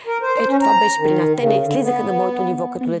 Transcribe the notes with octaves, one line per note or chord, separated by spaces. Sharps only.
A#4
C5
C#4
A#5
D#3
C#3
D3
B3